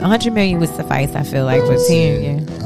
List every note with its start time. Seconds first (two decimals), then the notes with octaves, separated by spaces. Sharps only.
0.01 F#4
1.52 B4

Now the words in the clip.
A hundred million would suffice. I feel like, I but ten, seeing, yeah.